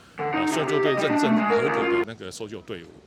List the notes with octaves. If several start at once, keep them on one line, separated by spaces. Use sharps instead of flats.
D3
D#4
C3
G4
D#5
G3
D4
A3
G#3
A#4
C#2
F4